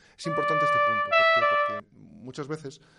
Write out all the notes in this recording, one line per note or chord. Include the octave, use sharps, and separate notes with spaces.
D5
E5
D5